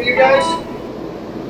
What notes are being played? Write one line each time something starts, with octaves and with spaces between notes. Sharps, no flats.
A4
A#4
C#4
E4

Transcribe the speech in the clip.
you guys?